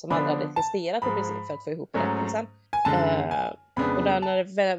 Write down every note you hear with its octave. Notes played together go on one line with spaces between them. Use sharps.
D3 F3 B3 D4 B5
A5
G#2 F3 G#3 B5
G#2 F#3 A3 C#4
G#5
F#2 D3 G#3 A5
G#5
F2 C#3 G#3 B3 D4 B5
A5